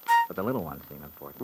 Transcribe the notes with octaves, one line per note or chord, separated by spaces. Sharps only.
A#5